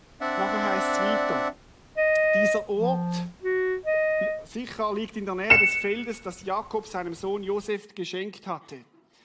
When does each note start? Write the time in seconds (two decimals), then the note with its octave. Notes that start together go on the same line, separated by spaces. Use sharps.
0.21 C4 D4 D5 E5 F#5
1.97 D#5
2.76 F3
3.42 F#4
3.86 D#5
5.50 C#7 E7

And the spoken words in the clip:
Nachher heisst es weiter. Dieser Ort, sicher liegt in der Nähe des Feldes, das Jakob seinem Sohn Josef geschenkt hatte.